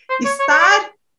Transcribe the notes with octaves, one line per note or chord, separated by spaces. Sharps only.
C5
C#5
C#5
C#5
D5
D5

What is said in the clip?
estar